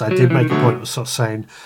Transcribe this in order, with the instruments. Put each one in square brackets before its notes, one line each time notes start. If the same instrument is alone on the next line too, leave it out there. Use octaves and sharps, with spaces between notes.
[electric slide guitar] F#3
F3
E3
D#3
[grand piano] B2 F#3 A3 [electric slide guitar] D3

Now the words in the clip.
I did make a point of sort of saying